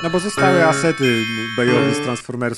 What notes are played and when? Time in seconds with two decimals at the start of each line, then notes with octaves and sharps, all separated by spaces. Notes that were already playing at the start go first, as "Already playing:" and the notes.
Already playing: C#6 E6 A6
0.37 C#3 G6 A#6 C#7
1.03 G#6 C7 D#7 G7
1.68 D3 D6 G6 C7 D#7
1.76 C#3
1.85 D3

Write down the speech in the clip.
No bo zostały asety Bayowi z Transformersów.